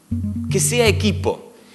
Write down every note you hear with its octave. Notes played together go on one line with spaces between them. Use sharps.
F#2 A#3
G#3
A#3
D3
F#2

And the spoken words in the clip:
que sea equipo.